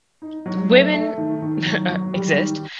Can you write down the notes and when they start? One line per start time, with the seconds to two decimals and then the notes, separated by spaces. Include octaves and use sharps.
0.22 D#4
0.46 F#3
0.70 A3
0.93 A3
1.18 D#3
1.42 D#3
1.66 F#3
1.90 F#3
2.13 G3
2.37 D#3